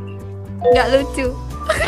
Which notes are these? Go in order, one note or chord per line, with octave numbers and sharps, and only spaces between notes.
B4 F5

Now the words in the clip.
Gak lucu.